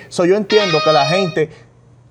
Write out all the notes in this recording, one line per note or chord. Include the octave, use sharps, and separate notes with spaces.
A#4
D#4
D#5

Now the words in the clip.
So, yo entiendo que la gente